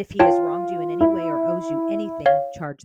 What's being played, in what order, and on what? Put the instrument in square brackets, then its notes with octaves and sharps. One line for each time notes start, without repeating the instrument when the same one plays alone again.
[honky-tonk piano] F4 [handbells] C#5 G5 A5
[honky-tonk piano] E4
[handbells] C#5 F5